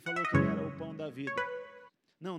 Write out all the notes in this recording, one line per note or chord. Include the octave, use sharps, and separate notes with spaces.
F#5
E5
D#5
F#2 C#3 E3 G#3 C#5
C#5
B4